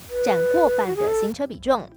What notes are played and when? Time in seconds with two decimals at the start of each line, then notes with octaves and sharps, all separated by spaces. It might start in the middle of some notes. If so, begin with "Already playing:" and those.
0.10 B4
0.86 F#4
0.96 G#4
1.07 A4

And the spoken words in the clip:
占过半的新车比重。